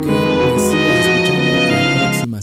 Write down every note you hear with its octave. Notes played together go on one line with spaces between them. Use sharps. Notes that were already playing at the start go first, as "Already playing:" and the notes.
Already playing: F2 D#3
G#3 B4
F2
F#4
G#3
D#4 D#5
F3
F#4
F#3
B3 D#5
C#3
D#4 F5
F3
G#3